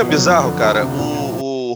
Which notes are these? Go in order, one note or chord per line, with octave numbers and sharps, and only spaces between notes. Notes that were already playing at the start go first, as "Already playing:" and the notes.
Already playing: B2 F3
F#3
F2
D3
D2
C3
A#2
F#3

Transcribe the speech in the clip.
é bizarro, cara? O,